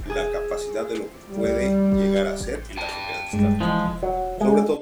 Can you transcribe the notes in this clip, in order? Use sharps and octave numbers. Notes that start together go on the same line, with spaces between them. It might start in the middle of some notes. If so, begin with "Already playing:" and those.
G#4
G3
G5 A5
G2 G#3
E3 F3 G#3
F#3
G#3